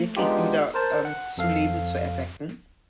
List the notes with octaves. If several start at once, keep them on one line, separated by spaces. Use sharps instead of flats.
G#3 B3 D4 D#4 F4 G4
A#4 C5 A5
F#5
F2 A4 F5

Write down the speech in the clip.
wirklich wieder ähm, zu Leben zu erwecken.